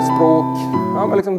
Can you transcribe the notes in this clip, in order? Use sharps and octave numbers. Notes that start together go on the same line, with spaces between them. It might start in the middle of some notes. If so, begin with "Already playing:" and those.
Already playing: C3 E3 G5 A5
B5
A2 F#3 B5